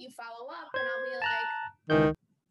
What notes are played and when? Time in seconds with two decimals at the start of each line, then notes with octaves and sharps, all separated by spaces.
0.74 C5 G#6
1.22 A5 A#5 F#6
1.90 C#2 D#3 E3 G6